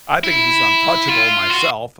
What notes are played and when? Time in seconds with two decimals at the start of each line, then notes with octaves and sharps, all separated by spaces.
0.24 E4
1.08 F4
1.50 F#4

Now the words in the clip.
I think he's untouchable myself.